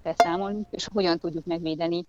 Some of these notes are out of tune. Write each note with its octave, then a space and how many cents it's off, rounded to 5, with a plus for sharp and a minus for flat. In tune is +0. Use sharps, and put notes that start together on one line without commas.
F5 +15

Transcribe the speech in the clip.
kell számolnunk, és hogyan tudjuk megvédeni